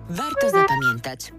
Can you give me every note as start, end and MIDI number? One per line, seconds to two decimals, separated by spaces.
0.18 0.32 88
0.36 0.50 73
0.51 0.65 67
0.67 0.77 82
0.80 0.90 89